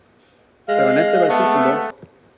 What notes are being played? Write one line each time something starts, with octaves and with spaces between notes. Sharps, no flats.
G#3 F5
A3 B3